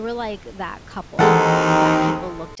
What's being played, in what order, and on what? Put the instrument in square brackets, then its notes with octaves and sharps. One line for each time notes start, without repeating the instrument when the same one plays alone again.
[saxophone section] D#2 C4 D#4 [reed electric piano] E3 [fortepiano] G#3 A4 F#5